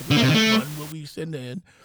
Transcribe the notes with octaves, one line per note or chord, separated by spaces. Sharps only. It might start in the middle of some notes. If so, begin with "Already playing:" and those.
D3
A#3
C3
D#3
A3